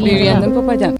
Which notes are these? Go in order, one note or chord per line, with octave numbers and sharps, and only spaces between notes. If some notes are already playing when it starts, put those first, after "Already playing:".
Already playing: F#2
C#3
C3
A#2
C4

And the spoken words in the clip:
Popayán. viviendo en Popayán.